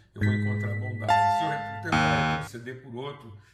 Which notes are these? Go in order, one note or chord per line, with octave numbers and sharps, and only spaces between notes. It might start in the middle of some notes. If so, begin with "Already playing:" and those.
G#2 B6
F5 A5
D#2